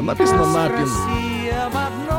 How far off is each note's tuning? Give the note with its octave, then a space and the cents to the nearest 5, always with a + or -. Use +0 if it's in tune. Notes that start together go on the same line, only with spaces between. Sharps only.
F#4 +35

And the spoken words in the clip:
Написано Напин.